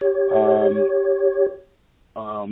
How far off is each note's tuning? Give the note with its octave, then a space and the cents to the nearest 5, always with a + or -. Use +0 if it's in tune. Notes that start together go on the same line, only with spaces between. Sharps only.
G4 +0 C#5 +0